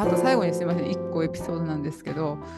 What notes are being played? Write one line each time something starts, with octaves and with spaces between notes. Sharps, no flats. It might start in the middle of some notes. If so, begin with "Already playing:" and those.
F3 F#4 B4 C5 D5